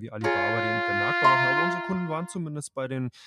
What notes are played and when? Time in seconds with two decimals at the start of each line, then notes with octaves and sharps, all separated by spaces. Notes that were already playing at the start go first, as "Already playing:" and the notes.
0.24 F4 G#4 C#5 A#5
1.24 E5 A#5 C6